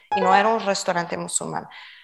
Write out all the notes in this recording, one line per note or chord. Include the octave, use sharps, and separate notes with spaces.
G#5
B4
G#5